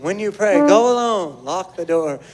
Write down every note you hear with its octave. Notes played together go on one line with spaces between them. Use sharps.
D4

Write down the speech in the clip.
When you pray, go alone, lock the door.